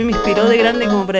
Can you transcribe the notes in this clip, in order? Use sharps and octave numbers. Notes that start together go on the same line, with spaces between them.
A2 G#4 B4
B3 D#4
G#3 C#4
B3
A2 C#4
C#4
G#3
B3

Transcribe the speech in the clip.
me inspiró de grande como para